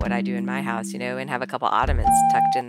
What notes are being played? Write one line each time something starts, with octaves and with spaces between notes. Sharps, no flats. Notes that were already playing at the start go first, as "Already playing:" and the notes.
G3 E4
D1 E2
E3 A#3 G5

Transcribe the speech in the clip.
what i do in my house you know and have a couple ottomans tucked in